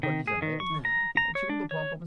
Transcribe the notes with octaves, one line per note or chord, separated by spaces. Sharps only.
D#3
G#4
D#3
C#6
A#5
A#5
C#5
D4
C#5